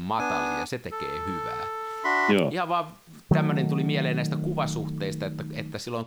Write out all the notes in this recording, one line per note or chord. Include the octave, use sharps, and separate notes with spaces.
B3 D4 G#5
A4
D4 F#4 E5 B5 C6
D#3 F#3 A3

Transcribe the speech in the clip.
matali, ja se tekee hyvää. Joo. Ihan vaan tämmöinen tuli mieleen näistä kuvasuhteista, että, että silloin